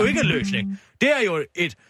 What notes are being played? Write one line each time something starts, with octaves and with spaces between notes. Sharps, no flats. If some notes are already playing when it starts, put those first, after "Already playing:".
G3
A#3
D#3
B3
G3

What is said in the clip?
jo ikke en løsning. Det er jo et